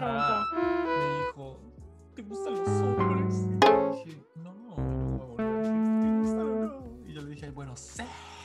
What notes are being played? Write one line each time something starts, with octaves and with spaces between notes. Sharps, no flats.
E6
E4 F4
B4
G4
G#2
G#2 F#3 C6
A3 C#4 G#4 C5 A5
C2
A3